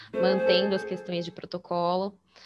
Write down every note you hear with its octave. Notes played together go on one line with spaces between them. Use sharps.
A3 C5
G#4
C5
A4
G#4